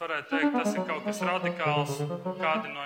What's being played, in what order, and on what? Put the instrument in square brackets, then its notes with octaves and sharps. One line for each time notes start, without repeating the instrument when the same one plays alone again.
[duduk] C#4
D4
B3
G#3
F#3
G#3
F#3
F3
D3
D3
C#3
D3
F3
F#3
F#3
A3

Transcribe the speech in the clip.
varētu teikt, tas ir kaut kas radikāls. Kādi no